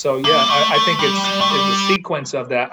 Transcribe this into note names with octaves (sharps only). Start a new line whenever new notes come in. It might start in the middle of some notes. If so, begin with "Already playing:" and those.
A#3
G3
A3
A3
G3
G3
A3
G3